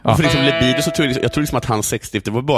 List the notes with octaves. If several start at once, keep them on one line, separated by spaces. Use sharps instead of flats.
E3